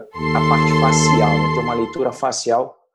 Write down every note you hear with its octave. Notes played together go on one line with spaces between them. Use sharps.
D#2 A4 C6